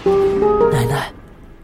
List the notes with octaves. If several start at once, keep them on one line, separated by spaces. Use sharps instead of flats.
F#3 G4
G4
A3 C#4
G#4
F#3 A#4